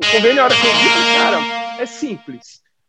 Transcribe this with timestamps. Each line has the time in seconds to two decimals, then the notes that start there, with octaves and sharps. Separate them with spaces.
0.02 G#3
0.50 A#3
0.62 G#3
0.74 A#3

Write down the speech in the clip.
O convênio, a hora que eu vi, eu falei, cara, é simples.